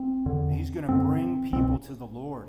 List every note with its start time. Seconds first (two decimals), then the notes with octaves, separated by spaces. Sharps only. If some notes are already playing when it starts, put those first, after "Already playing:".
Already playing: C4
0.26 E2 D3
0.89 F#2 D3 C4
1.53 C2 B2 C4